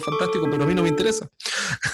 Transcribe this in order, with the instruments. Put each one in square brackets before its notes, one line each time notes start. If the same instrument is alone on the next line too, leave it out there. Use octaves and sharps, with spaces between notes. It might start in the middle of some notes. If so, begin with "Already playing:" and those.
[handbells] D6
A4 C#6
A4
D4
D4
A4
A4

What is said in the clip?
fantástico, pero a mí no me interesa.